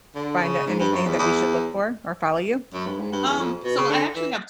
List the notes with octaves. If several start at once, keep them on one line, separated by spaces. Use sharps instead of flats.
D3
C#3
G#2
G2
F#2
E2
E2
F#2
G2
G#2
G2
E2
F2
B2
C#3
D3
E3